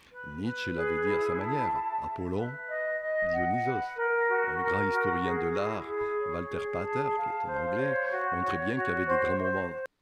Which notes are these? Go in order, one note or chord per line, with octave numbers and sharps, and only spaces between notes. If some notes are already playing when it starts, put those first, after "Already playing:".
B4
B4
G#4
E4
A5
E5
E5
B4
D#5
D#5
F#5
B4
A#4
F#4
A#4
F#4
G#4
E4
G#4
C#5
G#4
A5
F5
C5
C#5
F#4
C#5
F#4
C5
C5